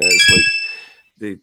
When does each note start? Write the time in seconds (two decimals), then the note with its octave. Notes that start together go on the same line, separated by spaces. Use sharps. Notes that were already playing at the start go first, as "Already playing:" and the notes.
0.02 E7
0.11 D7
0.20 G#6
0.28 E7